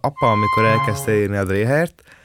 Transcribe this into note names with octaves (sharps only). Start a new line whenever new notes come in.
C6
C#3